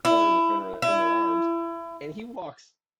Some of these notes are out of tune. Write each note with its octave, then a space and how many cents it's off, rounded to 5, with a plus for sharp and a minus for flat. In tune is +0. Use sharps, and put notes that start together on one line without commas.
E4 +20
E4 +30